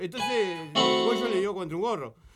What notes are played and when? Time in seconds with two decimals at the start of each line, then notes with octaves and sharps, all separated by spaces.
0.18 B4 G#5
0.75 A3 C4 F#4 F#5 B5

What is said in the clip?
Entonces, eh, Goyo le dio contra un gorro.